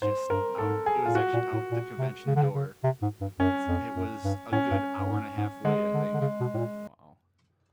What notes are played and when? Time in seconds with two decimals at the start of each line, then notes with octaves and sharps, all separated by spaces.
0.02 G#2 C5
0.30 G2 A#4
0.58 G#2 A4
0.86 G#4
1.05 A#2 F4
1.15 A2 F#4
1.33 A#2
1.53 A2
1.71 A#2
1.98 C3
2.27 C#3
2.36 D3
2.43 C#3
2.55 C#3
2.84 C3
3.02 G#2
3.21 G2
3.39 F#2 C#4
3.68 F2
3.96 F#2
4.24 G2
4.52 A2 C#4
4.71 G2
4.98 G2
5.09 G#2
5.37 G#2
5.64 D3 G#3
5.94 D3
6.14 D3
6.21 C#3
6.40 B2
6.54 A2
6.58 A#2